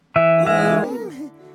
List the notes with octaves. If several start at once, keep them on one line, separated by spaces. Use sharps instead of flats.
E3 E5
G#3 E5